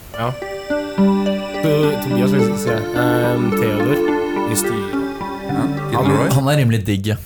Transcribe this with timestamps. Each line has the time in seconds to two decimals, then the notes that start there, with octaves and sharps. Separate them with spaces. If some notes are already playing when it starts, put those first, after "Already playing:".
0.14 D5
0.42 G4
0.70 D4
0.98 G3
1.26 D5
1.54 G4
1.83 D4
2.11 G3
2.39 A4
2.67 F4
2.96 D4
3.24 G3
3.52 A4
3.80 F4
4.08 D4
4.36 G3
4.64 G4
4.93 C#4
5.21 G3
5.49 D3
5.77 G4
6.06 C#4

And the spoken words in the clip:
Ja. To, Tobias, sier jeg. Um, Theodor i styret. Ja, Kid Han- Leroy. Han er rimelig digg, ja.